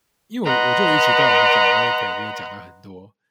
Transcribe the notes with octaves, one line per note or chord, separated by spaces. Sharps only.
B4 D#5 F#5 A#5 C6